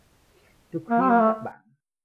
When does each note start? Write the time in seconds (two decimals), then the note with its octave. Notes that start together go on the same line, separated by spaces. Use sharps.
0.90 A#3
1.00 C4
1.09 A#3
1.20 A3